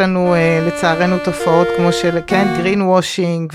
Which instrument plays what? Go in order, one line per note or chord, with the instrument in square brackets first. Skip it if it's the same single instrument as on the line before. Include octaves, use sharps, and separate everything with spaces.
[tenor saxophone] D4
[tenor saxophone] F4 [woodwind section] A#4
[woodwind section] D#3 A#3 [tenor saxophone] F#4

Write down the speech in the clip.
לנו אה, לצערנו תופעות כמו של, כן, green washing